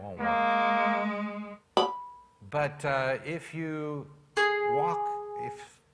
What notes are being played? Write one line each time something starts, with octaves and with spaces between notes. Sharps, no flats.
G#3 A#3
B5
G#4